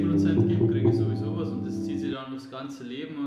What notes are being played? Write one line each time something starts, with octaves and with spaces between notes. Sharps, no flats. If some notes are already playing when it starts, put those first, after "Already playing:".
Already playing: G2 E3
G2
A2
A2
A2